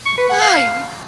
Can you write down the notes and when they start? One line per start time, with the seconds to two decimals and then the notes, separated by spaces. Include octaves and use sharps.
0.06 C#6
0.18 B4
0.29 F#5
0.41 F5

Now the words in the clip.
¡Ay!